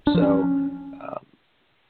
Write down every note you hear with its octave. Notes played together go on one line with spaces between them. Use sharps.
D4
F3
C#4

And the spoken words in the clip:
so, um,